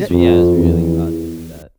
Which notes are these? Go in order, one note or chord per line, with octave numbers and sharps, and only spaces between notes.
F2
E2